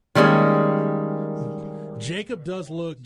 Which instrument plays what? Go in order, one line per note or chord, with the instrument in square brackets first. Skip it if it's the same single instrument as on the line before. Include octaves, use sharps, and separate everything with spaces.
[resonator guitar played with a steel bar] D#3 G3 G#3 A#3 C#4